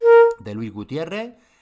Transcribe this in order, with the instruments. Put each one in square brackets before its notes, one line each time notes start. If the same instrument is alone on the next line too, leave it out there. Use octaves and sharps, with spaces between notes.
[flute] A#4